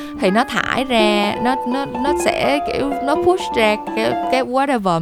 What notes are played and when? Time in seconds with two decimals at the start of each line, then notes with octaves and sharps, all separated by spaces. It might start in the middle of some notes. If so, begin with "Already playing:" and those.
Already playing: D4
0.28 G#4
0.62 D4
0.98 F4 G#5
1.23 A5
1.35 B4
1.47 A5
1.71 B4 B5
1.95 A5
2.06 F4
2.20 G#5
2.43 G#4 F5
2.67 E5
2.80 B4
2.91 F5
3.15 F4 B5
3.40 A5
3.52 D4
3.62 A5
3.87 E4 A5
4.12 F5
4.23 B4